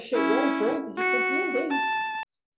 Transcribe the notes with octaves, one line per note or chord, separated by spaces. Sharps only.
C#4 E4
F#4 C#7
A5